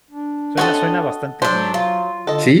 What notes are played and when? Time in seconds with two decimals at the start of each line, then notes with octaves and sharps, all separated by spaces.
0.11 D4
0.57 C4 C#4 F#4 A4 D#5 F#5
1.42 F#3 D4 A4 C5
1.74 F4
2.27 D3 A4 D#5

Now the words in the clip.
Suena, suena bastante bien. Sí.